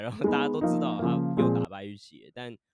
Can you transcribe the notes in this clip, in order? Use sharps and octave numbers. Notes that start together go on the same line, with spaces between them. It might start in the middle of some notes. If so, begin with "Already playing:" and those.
G#3 B3 D#4
F3 A#3 D#4
C#3 F3 A#3
A#2 F3 G#3 C4